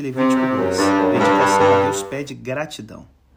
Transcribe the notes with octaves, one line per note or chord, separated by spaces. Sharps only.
C3
C3
F#2
G2
F#2
G#2
G2
G2
G2